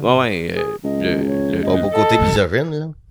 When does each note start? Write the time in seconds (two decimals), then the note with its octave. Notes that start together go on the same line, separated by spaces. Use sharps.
0.55 G#4
0.84 C#2 D#5
1.27 C#5
1.62 D#5
1.94 A4